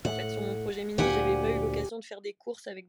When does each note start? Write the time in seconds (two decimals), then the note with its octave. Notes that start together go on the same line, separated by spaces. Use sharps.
0.05 A2 F#5
0.98 D2 A#2 G4 F#5 G#5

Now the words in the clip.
qu'en fait, sur mon projet mini, j'avais pas eu l'occasion de faire des courses avec